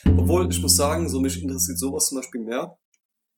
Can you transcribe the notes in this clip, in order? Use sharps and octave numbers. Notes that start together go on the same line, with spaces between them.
F2 F#3